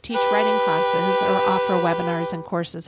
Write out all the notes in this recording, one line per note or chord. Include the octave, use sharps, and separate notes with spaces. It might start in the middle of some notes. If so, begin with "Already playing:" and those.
G4 B4